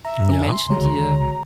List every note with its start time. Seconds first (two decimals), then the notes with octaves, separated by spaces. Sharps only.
0.05 E5 A#5
0.31 G#5
0.51 C6
0.70 G#3 F#4 C#5 A#5